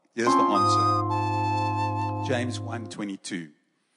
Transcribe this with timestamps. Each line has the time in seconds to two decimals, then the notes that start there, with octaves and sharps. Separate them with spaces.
0.26 F3 C4 C#4 C6
0.54 G#2 D#6
1.10 A5